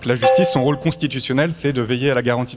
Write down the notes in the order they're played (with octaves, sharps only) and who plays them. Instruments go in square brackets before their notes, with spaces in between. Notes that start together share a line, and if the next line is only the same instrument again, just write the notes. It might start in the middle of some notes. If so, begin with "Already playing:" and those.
[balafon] C5 G5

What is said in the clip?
que la justice, son rôle constitutionnel, c'est de veiller à la garantie